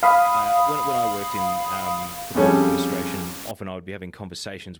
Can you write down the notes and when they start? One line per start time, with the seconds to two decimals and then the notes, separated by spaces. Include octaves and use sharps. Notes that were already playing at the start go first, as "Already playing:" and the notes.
0.03 F5 B5 D#6
2.34 F2 C#3 G3 C#4 A4